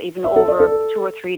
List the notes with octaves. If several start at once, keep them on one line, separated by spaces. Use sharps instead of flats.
E5
A4
D5
A4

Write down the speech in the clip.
even over two or three